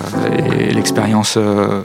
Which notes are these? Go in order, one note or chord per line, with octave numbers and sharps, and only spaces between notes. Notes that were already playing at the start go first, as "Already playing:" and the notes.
E3 C4
C#2
C#3 F#3 A3 C4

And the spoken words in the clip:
et l'expérience